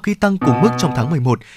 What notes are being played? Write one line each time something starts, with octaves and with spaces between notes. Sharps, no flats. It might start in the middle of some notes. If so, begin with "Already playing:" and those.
B2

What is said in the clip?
khi tăng cùng mức trong tháng 11.